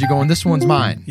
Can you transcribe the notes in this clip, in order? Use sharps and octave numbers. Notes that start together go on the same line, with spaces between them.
G5
C7
C4
F4
A2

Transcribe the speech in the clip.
you going, This one's mine.